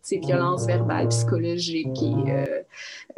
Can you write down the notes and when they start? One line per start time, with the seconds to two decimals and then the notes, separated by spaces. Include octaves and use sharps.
0.14 E3
0.23 C#3
0.31 C3
0.39 C#3
0.57 A#2
0.71 A#2
0.85 G#2
0.99 A#2
1.84 C3
1.98 A#2
2.13 C#3
2.26 C#3